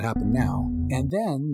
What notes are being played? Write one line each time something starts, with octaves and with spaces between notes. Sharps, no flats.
E1 B3
E2 C#3
E1
E2 C#3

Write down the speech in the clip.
happen now. And then